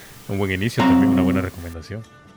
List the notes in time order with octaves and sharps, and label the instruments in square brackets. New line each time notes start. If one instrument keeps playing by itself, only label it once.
[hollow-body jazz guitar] C2 F#3 C4 A#5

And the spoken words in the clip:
un buen inicio también, una buena recomendación.